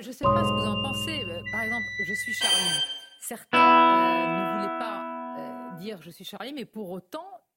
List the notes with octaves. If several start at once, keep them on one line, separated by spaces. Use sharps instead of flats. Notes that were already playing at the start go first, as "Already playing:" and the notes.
B1 G#2 C#5 C6 D#6 F7
B6
G6
B3 E4